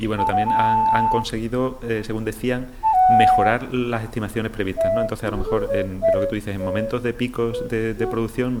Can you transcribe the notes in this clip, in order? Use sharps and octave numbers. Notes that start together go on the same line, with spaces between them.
A5
F#5
A5
A5
F#5
E5
E4
F#4
A4
B4
C#5
E5
C#5
C#5
B4
F#4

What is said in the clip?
y bueno, también han, han conseguido, eh, según decían, mejorar las estimaciones previstas, ¿no? Entonces, a lo mejor, en lo que tú dices, en momentos de picos de, de producción